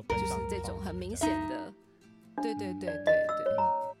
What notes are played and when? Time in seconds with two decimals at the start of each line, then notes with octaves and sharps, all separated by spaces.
0.10 C#2 F#2 A#4
1.21 D#4 E5
2.38 D4
2.88 D5
3.07 D#5
3.29 E6
3.46 C#5
3.58 A#5